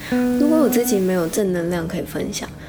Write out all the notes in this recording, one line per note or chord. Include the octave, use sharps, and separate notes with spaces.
B3